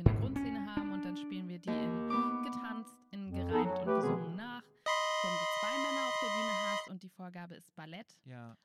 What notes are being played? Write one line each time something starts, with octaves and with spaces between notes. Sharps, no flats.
G#2
C#4
D4
D#2
B3 D6
F2
B3 D#4 G#4 A4
F#3
A3 G4 B4
B2 D#3 G#3 B3 C4 G#4
D#5 B5 C6